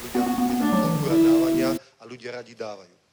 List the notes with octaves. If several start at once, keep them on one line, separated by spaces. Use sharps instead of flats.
B3 F#4
B3
B3
B3
A3 D4
F#3
E3
D3
E4
B3